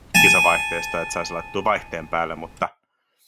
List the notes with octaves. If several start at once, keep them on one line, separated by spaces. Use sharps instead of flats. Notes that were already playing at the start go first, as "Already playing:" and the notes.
G#5 A5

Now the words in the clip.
kisavaihteesta, että saisi laittua vaihteen päälle, mutta